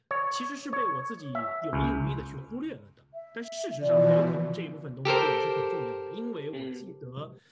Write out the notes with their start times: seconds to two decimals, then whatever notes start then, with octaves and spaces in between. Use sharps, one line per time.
0.11 C#5
0.73 C#5
1.35 E5
1.73 C#2
3.13 E5
3.80 B2 E3 F3 D5
5.05 G4 A4 A#4 C5